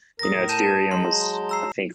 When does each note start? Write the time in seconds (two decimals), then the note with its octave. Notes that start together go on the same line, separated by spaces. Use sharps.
0.19 E2 A#4 D#6 A#6
0.33 A2 A#4
0.49 A5 G6 E7
0.91 F#3 G#3 D#4 C6
1.49 A#5 E6 C7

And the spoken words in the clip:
you know ethereum was i think